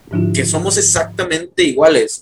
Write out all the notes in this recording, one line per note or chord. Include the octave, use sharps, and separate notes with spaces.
G#2 D3 F3 D4 E4 F4